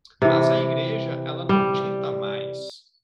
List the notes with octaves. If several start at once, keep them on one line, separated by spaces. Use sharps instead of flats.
C3 E3
G3